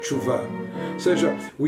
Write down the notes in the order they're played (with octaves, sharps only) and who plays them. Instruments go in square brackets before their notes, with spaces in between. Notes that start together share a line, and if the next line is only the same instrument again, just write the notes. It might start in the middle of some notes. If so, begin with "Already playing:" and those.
Already playing: [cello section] A#4
G#2 E3 G3 C4
A#2 F#3 A3
D3 F#3 B3 E4 A#4
B2 G#3 C#4 E4 A4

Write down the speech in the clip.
chuva seja, o